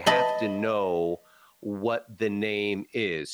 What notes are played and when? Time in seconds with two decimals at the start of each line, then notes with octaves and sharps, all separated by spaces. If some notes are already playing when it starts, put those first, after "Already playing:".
0.06 D#5 A5 B5